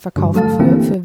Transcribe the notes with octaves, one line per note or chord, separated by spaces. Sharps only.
G2 D3 F#3 G3
F#3 A3 A4 F5 A5
D3 E3 A#3 C4 E4 G4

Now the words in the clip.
verkaufen für, für